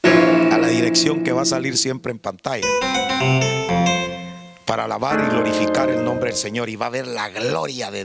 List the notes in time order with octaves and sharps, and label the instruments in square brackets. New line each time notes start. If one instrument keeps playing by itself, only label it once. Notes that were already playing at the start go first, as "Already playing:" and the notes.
[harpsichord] A#1 E3 F3 C#5
B4
C4
F#5
C4
C3
A4
F2
C5
[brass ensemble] F#2 A#4 C5 [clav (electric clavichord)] A3 D4 G#4 [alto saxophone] D#4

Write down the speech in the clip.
a la dirección que va a salir siempre en pantalla, para alabar y glorificar el nombre del Señor y va a ver la gloria de